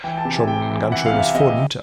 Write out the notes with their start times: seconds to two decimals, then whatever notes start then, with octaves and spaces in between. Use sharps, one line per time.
0.04 E3 G5
0.18 A5
0.25 C3
0.33 G#5
0.47 C3 G5
0.70 E3
0.92 E3 F#5
1.06 F5
1.13 C3
1.20 E5
1.35 C3 D#5